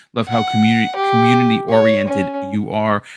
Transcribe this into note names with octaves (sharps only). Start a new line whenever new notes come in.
F#5
G4
C#5
C#4